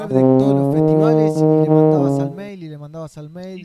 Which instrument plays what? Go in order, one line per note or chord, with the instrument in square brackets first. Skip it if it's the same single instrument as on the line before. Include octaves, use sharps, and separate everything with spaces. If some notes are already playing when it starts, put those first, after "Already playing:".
[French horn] C3
C#3
D#3
D#3
D#3
C#3